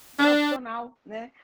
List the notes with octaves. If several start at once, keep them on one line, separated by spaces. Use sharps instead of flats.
D4